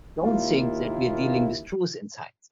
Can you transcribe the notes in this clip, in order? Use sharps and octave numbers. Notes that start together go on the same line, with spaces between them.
D#2 A#3 E4 F4